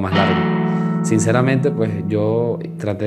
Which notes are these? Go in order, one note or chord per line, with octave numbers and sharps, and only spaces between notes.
E3 F#3 A3 F#4